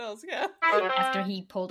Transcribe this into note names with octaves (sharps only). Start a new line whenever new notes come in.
E4
G#3
F#3
C4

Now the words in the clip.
else. Yeah. After he pulled